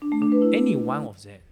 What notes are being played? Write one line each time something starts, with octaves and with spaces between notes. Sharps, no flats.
D4
A3
D4
B4
E4